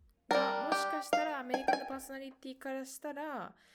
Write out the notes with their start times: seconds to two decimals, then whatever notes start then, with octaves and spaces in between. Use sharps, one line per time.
0.31 G3 D4 A#4
0.72 G4
1.13 F5
1.54 G#5
1.68 G5
1.73 G#5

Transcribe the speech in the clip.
が、もしかしたらアメリカのパーソナリティからしたら、